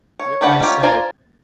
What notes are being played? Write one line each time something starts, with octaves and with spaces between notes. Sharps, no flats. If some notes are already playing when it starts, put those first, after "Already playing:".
C#5
A3 D4 G4 B4 F#5
C#4 D#4 F4 G4
F4 C5 D5 G#5 A#5